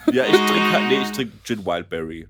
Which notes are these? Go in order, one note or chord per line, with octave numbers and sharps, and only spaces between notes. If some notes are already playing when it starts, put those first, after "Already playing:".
G#3 D#4 F#4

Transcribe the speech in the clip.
ja, ich trinke halt. Nee, ich trinke Gin Wildberry.